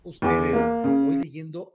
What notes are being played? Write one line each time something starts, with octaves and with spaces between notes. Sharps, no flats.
E2
A#3
C#3